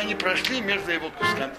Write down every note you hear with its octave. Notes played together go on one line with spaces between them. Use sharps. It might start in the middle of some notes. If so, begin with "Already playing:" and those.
Already playing: D#2 D#3 G3
A2 F3 G#3 F4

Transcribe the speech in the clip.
они прошли между его кусками.